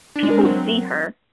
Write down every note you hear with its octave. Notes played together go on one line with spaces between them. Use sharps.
D4
G#3
A#4
C4
F#3